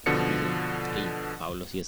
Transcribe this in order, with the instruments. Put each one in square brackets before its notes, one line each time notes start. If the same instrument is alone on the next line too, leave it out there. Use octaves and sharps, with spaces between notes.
[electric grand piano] B2 D3 F3 C#7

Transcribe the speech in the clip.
y digan, hey, Pablo sí es